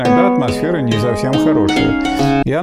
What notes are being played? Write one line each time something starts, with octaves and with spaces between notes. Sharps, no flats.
B3 C#5
G#3
G#3 D#5
D#4
F#5
C#4 F5
F#5
C#3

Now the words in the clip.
иногда атмосферу не совсем хорошую. Я